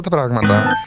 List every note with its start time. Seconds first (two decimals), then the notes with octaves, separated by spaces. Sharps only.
0.42 G#2 D#3 B3 C4
0.66 A5 G6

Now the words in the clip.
τα πράγματα